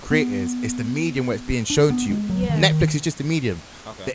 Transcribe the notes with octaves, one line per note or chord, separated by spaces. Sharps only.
B3
D4
B3
G#3
F#3
D#3